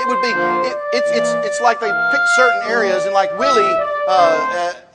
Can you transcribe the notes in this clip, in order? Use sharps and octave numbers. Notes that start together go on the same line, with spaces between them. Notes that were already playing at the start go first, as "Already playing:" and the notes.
Already playing: C5
D3 F3 A#3
D5
E3 A#3
E3 A#3 F5
E3 G3 A#3 D5
A#2 F3 A3 C4 E5
D5
D3 A3 C4 C5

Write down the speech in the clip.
It would be. It, it's it's it's like they picked certain areas, and like Willie uh, uh,